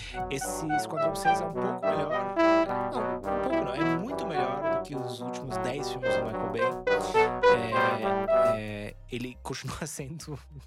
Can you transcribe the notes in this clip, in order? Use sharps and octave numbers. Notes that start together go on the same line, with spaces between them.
B2 F#3 F#5
G2 F#3 F#5
A2 F#3 F#5
A2 G3 E5
A2 G3 G5
B2 F#3
G2 D#3 G3 E5
B2 G3 D#5
A2 G3 E4
B2 G3
B2 F#3
G2 D#3 G3
B2 G3 E4
B2 F#3 E4
F#2 E3 G3
B2 G3 F#4
G2 F#3 E4
B2 G3
B2 F#3
A2 F#3
B2 G3
F#2 D#3 G3 C5
G2 F#3
B2 F#3 C5
G2 D#3 F#3 B4
B2 F#3 A4
G2 F#3 B4
B2 G3 C5
A2 G3
B2 G3 E5